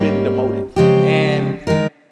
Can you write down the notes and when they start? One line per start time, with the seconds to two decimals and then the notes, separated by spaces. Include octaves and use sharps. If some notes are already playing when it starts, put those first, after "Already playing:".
Already playing: G#2 G3 A#3 C#4 G4
0.76 C#3 F3 G#3 C4 G4
1.67 D#3 G#3 D#4 A#4